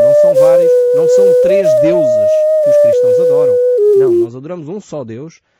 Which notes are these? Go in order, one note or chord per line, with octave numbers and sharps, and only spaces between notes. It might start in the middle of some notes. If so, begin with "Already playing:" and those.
Already playing: D5
C5
B4
C5
D5
D#5
D5
D#5
D5
B4
G#4
G4
F4